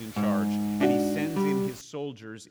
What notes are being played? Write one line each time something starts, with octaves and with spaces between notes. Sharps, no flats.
G#2
D4 F#4
G3